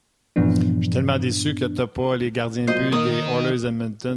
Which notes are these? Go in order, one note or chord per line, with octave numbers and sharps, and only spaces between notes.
G2 A#2 E3 F3 B3 D4
A#2 F#3 C5 D#5
D#3 A#3 D#4 D#6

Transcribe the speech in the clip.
Je suis tellement déçu que tu n'as pas les gardiens de but des Oilers Edmonton